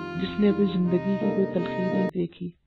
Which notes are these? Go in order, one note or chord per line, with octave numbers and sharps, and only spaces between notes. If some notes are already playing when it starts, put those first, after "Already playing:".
Already playing: F2 D#3 G3 F4
F2
D#3 G3
C3 D#4
G3 A#3 D4 A4
C3 D#4
G3 A#3 D4 A4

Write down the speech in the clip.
جس نے ابھی زندگی کی کوئی تلخی نہیں دیکھی،